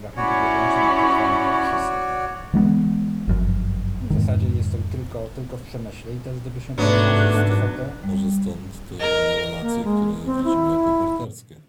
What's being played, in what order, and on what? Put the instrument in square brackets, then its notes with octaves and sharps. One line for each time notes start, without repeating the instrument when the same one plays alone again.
[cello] C#4 E4 [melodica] F#4 C#5 D5 [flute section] B5 C#6
[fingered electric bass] E3 G#3 A3 B3
G1 F#2 F3
F2 G#2 D#3
[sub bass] G#2 [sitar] F#3 B3 [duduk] A3 [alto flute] D4
[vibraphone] G3
[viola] A#4 [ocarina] D#5
[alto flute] A#3
G#3
C4
E4